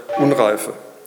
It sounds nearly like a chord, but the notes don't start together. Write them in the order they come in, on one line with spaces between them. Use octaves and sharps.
D5 G5 E4 C#5